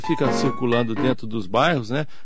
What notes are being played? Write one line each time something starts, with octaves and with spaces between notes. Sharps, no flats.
A5 B5
A#2 F#3 G#3 A#3 C#4
C#6
A6 A#6 D#7
G2 D3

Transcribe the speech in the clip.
fica circulando dentro dos bairros, né?